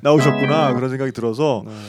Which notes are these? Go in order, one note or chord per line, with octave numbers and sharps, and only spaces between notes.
C#3 G#3 B3 E5
G5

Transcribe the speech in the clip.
나오셨구나 그런 생각이 들어서 네.